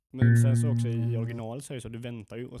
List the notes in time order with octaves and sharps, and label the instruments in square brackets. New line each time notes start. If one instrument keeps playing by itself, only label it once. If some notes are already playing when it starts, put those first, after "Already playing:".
[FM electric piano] A#2